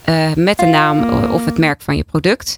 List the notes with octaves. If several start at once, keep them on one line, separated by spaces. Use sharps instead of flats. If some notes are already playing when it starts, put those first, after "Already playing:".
F4
A#3